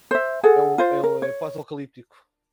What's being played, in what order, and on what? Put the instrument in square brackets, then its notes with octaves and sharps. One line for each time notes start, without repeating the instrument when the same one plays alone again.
[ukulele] C5 E5
G#4 A4 F#5
F4 C5
A#4
C#5